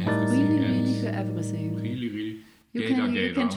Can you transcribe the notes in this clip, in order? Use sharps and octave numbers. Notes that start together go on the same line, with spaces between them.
A2 G3 D#4 A#4 D5 A6